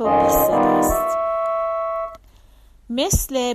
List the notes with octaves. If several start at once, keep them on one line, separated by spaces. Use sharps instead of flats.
F2 D#3 C#4 F4 D#5 C6
D#3 G3 B3 D#4 F4 D5
E5 C#6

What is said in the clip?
و بی صداست مثل